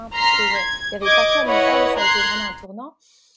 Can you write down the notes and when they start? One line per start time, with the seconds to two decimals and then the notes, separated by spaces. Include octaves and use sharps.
0.13 A#5 C6 F6 B6 C7
0.56 G#6
1.03 D#5 D6 G#6
1.45 E4 B4 C#5 D#5 F#5
1.97 A#5 C6 F#6 G#6 C7